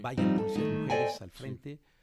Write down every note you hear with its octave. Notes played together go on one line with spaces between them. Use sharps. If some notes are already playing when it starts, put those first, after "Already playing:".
F3 G3 C4 D#4
A4
D#3 A3 D#4
A4 C5 D5 D#5 G5 G#5